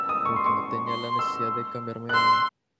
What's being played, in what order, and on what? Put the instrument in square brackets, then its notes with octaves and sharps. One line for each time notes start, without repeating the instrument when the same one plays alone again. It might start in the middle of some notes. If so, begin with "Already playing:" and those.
Already playing: [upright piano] E6
D#6
C#6
C6
C#6
[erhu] C6
[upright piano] E6
F#6
[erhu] C6 [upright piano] E6